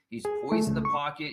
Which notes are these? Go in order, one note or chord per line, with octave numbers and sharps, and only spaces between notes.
G#4
A3
C#2
C#6